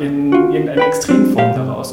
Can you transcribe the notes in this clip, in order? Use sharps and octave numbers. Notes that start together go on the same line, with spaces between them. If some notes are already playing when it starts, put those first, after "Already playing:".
F4 F#4
B4 G5 B5
C4 D4
A#2 G4 F5
C3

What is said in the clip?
in irgendeine Extremform daraus